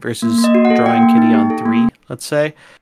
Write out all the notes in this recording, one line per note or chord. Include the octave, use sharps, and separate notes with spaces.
A#3
A#3
D#5
F#4
F#5
A4
A#3 G5
A#3
D#4
G4
A4
A#3